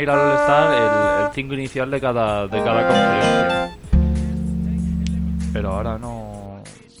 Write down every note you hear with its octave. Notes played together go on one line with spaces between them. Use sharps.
D4
G#3 A#3 G5
F3 C4 F5
C#2 D5
D#3 A#3 B4
A5
D2 F3